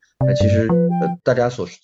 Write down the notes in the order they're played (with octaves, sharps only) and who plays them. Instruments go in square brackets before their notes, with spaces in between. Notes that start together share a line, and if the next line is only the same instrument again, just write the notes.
[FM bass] C3 [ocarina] D5
[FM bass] G2
[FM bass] F3 [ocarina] B4
[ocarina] G5